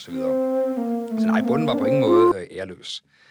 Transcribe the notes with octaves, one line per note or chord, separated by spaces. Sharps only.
C4
C4
A#3
A#3
A3
C4
A#3
D4
C4
F4